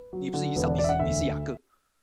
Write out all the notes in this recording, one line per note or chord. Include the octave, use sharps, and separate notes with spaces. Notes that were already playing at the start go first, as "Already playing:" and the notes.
Already playing: B4
F#3
D3
E1 B3
D4
E1 D5
E5
F#5
D2 E5
D2